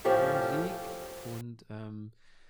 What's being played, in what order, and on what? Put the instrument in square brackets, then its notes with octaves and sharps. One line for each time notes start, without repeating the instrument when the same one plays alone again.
[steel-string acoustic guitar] A2 F3 A3 C#4 G4